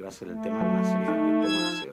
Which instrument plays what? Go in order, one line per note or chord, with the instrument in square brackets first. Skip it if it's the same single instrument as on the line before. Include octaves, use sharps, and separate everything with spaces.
[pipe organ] A3
[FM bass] F#3
D#4
[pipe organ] F3 E6 G#6